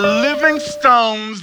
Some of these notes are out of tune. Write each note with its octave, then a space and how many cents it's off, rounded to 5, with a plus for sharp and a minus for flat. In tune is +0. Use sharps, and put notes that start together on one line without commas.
D5 +10